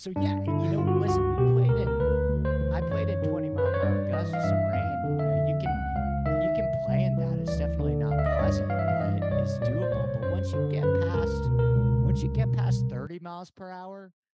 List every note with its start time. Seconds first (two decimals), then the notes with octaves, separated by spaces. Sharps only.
0.16 G2 D4
0.47 D3 E4
0.78 G2 F4
0.87 F#4
0.96 F4
1.08 C#2 F#4
1.38 B2 G4
1.69 C#2 A#4
1.87 A#4
2.00 D2 B4
2.29 D2
2.45 C5
2.61 E3
2.82 C5
2.91 F#2 C#5
3.22 D#3
3.52 F#2
3.58 B4
3.66 C5
3.74 C#5
3.83 G2 D5
4.13 E3 D#5
4.33 F5
4.44 G2 E5
4.73 F2 F5
5.04 D3
5.19 E5
5.35 F2
5.65 C#2 F#5
5.96 C#2 F5
6.26 D#3 E5
6.57 C2
6.87 C2
7.17 E3
7.48 D2 D5
7.79 D3
8.09 D2 F5
8.19 E5
8.26 D#5
8.32 D5
8.39 G2 C#5
8.69 E3 F5
8.79 E5
8.88 F5
9.00 G2 D#5
9.22 D5
9.30 C2 C#5
9.61 A#2 D5
9.82 C5
9.92 C2 C#5
10.23 F#2 C5
10.53 D3 C5
10.83 F#2 B4
11.14 C#2 A#4
11.45 B2
11.59 A#4
11.76 C#2
12.06 C2
12.35 B2
12.67 C2